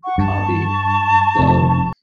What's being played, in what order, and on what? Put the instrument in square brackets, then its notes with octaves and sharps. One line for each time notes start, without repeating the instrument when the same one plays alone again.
[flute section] F#5 C#6
[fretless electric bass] G2 [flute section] A5 C#6
[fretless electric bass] F1 C3